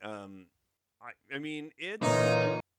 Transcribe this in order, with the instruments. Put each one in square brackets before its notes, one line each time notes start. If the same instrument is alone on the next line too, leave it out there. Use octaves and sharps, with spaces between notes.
[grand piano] A#2 D3 E3 [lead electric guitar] D#4 [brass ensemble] F4 A#4 C#5